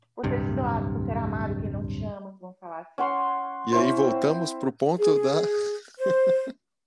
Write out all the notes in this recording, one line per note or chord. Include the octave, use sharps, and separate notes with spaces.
D1 C2 G2 C3
C#4 F#5 C6
C#4 E4 C5
C4
G#4
C5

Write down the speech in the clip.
Por ter se doado, por ter amado quem não te ama, vamos falar assim. E aí voltamos pro ponto da.